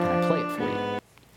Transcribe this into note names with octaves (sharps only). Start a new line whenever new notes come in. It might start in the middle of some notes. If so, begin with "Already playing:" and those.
Already playing: F3 D4
G#2 B3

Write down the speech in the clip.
Can I play it for you?